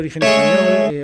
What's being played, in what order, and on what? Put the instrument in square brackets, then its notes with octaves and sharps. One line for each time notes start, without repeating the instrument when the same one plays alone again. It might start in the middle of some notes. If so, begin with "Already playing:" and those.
[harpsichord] G#3 A3 [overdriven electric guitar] C#5